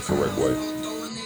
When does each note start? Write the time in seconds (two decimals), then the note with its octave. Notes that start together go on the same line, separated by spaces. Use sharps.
0.09 G1
0.41 D#4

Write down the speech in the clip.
correct way.